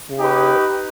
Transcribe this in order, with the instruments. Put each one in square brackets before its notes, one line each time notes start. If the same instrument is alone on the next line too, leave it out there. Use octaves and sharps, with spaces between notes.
[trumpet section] D#4 G4 B4